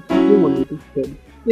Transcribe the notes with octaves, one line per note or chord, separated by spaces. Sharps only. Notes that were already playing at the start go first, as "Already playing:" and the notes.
F#3 C#4 E4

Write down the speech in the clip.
Qué bonito historia.